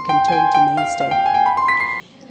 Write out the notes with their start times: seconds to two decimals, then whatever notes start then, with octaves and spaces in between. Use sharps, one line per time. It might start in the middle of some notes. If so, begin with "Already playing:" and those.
Already playing: C6
0.09 G5
0.28 G#5
0.32 G5
0.55 G5
0.77 F5
1.00 F5
1.11 G5
1.26 G#5
1.34 G5
1.46 B5
1.57 C6
1.68 B6
1.80 C7